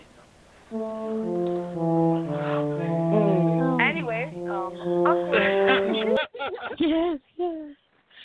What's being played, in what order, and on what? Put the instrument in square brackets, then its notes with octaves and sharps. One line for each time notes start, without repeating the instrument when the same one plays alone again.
[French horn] A3
F3
E3
D3
E3
F3
F3
G3
A3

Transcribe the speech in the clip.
Mm. Oh, Anyways, um, awkward. yes, yes.